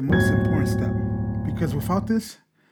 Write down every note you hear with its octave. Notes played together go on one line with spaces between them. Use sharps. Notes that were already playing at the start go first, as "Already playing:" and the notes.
D1 G1 F#4 G#6